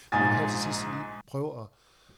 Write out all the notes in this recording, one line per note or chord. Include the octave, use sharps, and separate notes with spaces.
A#1 G#2 D#4 G#5 D#6 A6